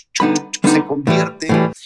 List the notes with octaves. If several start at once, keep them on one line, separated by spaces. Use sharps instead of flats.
D3 G3 B3 D#4 B5
D3 G3 B3 D#4
A2 E3 G3
A2 E3 G3